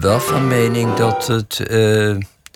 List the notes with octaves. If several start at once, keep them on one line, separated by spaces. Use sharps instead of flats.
A#2 F3 G3
F#2 E3 F#3 A#3 G4 D6 E6
G2 C3 F3 B4 F#5 B5
B3 A#4 G5